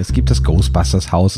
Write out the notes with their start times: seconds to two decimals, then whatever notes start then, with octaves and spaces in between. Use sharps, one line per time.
0.09 C2